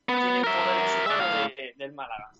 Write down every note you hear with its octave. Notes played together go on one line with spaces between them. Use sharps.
B3
A#4 E5
D5 E5
A2 F5